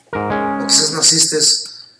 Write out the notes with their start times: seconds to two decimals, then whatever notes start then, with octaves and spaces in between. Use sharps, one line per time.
0.13 G#2 A#4
0.30 G#3 C#4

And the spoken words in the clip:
o quizás naciste